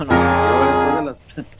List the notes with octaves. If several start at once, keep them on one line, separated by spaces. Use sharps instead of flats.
F2 A#2 C#3 G#4 A#4